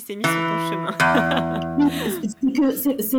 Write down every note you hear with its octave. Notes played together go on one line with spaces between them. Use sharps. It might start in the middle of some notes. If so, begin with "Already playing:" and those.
E3
E2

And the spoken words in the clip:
s'est mis sur ton chemin. c'est